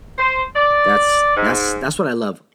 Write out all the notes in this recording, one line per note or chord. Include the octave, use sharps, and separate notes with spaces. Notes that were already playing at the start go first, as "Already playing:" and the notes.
C5
D5
G#2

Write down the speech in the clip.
That's that's that's what I love.